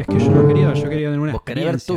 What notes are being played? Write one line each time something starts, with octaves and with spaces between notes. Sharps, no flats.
G2
A#2
C#3
G#2
D3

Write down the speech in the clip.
Es que yo no quería ver, yo quería tener una Vos querés ver experiencia.